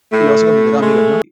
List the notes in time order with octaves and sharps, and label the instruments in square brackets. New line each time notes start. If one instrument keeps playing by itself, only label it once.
[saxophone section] A2 A3
A2
G#3 A3